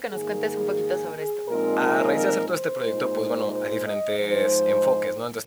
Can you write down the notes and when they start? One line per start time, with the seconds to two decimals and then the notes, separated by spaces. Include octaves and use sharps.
0.12 G#2 D#3 A#3 G#4
1.48 A#2 F3 G#3 C4 D#4 A#4
1.81 A#4
2.15 A#4
2.50 C5
2.84 A#2 G#3 D#4
3.51 C5
3.85 D#5
4.19 G#2 F3 G#3 D#4 C5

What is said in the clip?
que nos cuentes un poquito sobre esto. A raíz de hacer todo este proyecto, pues bueno, hay diferentes enfoques, ¿no? Entonces